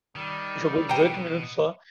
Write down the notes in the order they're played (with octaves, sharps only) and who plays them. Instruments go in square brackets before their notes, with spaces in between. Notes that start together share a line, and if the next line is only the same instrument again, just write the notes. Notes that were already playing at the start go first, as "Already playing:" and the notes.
[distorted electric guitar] D#3 [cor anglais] G3
[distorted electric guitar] B2 [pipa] G5 A#5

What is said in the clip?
Jogou 18 minutos só.